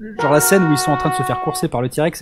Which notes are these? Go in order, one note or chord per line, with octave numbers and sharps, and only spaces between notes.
F#4 A#4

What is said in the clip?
genre la scène où ils sont en train de se faire courser par le T-Rex